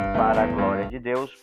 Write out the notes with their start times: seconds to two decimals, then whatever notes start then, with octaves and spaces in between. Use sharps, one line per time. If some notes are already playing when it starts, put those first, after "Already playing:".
Already playing: G2
0.14 E2 A3
0.37 E2
0.58 G2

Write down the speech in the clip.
para a glória de Deus.